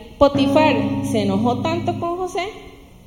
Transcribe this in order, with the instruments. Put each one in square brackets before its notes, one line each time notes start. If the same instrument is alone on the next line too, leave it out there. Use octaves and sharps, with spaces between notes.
[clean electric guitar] G#2 C3 [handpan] C#4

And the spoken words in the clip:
Potifar se enojó tanto con José